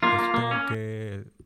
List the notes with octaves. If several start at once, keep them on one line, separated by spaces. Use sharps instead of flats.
A#3 F4
A#3
A#3
C#4